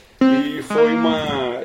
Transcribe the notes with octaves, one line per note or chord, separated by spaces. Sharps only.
C4
G#3
A#3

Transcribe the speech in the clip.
E foi uma.